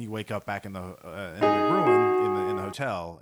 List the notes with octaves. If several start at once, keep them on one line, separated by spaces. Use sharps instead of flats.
D#4 G#4
F#4